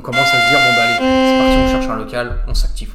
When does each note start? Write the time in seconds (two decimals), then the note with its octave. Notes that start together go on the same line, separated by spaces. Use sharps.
0.14 F5
1.00 C4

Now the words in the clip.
commence à se dire bon bah allez, c'est parti, on cherche un local, on s'active